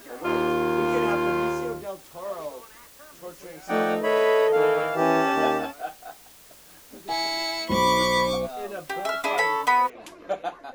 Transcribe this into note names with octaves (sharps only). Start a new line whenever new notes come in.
D#2 F4
F3 A3 D#4 D5 F#5 G5
A4 B4 C#5 D#5 E5 B5
D#3 E3 F5
E3 C#4 G4 A5
D#2
E4 G#5 C#7
B1 C5 B5 C#6 D6
G4
E5 F6
D4 E4 G#4
A4 C#5 B5
B3 B5